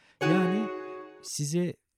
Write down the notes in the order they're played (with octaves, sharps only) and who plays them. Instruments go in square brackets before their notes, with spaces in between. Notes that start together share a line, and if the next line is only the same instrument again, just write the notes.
[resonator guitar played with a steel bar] D#4 F#4 G#4 C#5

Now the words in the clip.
Yani size